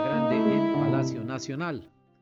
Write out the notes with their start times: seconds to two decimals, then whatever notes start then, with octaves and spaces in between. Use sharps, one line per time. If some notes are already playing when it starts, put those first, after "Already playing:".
Already playing: D#4
0.13 A#3
0.31 A3 E4
0.45 G#3
0.74 D3
0.88 C3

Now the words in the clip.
grande en Palacio Nacional.